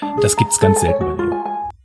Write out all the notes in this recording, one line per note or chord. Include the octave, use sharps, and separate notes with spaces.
D4
G#4
A#5
A4
G#5
C#5
F#4
F4
G#5
G#5